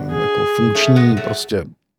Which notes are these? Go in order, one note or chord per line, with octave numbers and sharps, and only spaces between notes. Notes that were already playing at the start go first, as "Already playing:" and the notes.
Already playing: D4 F#4
G#4
A3 C#4
G#3 B3
F#3 A3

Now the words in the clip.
jako funkční prostě